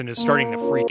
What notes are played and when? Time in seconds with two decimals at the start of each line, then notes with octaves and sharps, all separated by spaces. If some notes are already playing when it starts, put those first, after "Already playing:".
0.17 A#3
0.61 C#4 F4 A#4